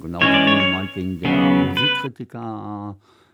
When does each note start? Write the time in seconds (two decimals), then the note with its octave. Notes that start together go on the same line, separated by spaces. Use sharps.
0.21 E3 G#3 C#4 C#5
0.34 D5
0.47 C#5
0.60 C#5
1.25 C#3 F#3 B3
1.77 B4